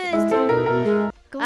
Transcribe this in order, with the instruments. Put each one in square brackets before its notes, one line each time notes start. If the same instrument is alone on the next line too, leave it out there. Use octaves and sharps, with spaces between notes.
[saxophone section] G#3 [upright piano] E4
[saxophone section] C4 [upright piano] A4
[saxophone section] B2 [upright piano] A#4
[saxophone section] B2 [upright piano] A#4
[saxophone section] G#3